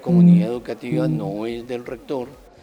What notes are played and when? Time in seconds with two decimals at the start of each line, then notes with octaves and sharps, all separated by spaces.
0.08 F3
0.91 D#3